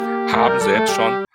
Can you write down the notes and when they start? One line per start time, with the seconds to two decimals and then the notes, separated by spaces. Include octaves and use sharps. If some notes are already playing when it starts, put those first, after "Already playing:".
Already playing: A#3 G4
0.33 A3 A#4
0.47 G3
0.61 G3 A4
0.75 A3
0.88 G3 G4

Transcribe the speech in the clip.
haben selbst schon